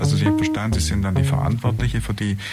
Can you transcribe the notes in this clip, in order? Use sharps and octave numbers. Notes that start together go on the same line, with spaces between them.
D3
D#4
D#2
C#3
A2
G#1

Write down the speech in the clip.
Also Sie haben verstanden, Sie sind dann die Verantwortliche für die